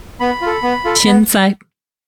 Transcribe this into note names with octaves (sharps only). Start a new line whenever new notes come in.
B3 B5
F4
A4
B3
F4 A4
B3